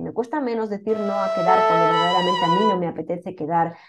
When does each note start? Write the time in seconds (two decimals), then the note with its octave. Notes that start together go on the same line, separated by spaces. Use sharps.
0.95 E5
1.47 A4
1.95 B5
2.40 B4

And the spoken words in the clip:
Me cuesta menos decir no a quedar cuando verdaderamente a mí no me apetece quedar.